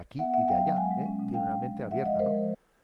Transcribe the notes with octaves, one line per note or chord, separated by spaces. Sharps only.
B3 E5 F#5
B3 E5 F#5
F#3 F5 G5
F#3
G#3 F#5 G#5
G#3
C#4
B2
D4 F5 G5
G#3
G#3
F3
G#3 E5 F#5
G#3 D#5 F5
G#3 A#4 C5
F3